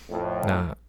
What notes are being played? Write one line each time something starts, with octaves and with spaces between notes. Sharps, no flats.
F2 A2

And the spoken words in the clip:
那